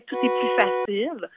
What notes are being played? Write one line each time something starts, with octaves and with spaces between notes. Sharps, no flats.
F#4 B4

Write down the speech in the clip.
que tout est plus facile.